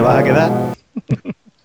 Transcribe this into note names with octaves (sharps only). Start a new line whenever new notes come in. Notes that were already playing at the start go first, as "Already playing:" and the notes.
Already playing: A#2 C#3 F3 G#3 B3 F4
G#2 B2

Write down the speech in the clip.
vas a quedar,